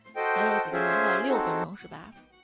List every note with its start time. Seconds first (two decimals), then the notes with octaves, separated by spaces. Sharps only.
0.16 F#4 A4 C5 D#5 G5
0.72 C#4 F4 G#4 C5 E5
1.28 C4 D#4 F#4 A4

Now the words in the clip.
还有几分钟？还有六分钟是吧？